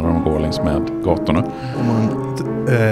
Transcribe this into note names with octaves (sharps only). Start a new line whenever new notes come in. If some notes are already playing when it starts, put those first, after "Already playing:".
E2 C#4
C4
D#4
C3 D#3 A3 C#4
D#3 D#4
A2 E3 E4
D#3 G#3 D#4
E2 C4
D#3 G#3 C#4
C3 C#4
E3 A3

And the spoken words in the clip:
när de går längs med gatorna. Och man, eh,